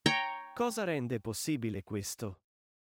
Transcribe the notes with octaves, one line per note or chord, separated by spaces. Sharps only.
C#5 G5 A#5